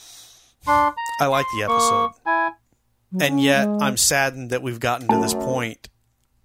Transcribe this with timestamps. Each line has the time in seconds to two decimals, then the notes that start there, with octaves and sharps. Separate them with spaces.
0.67 D4 C6
0.97 A#5
1.32 C6
1.68 A#3 C#6
2.26 E4 G#5
3.12 F#3
3.26 C#4
3.55 G#3
5.09 F#2 A3 A5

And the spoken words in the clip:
I like the episode, and yet I'm saddened that we've gotten to this point.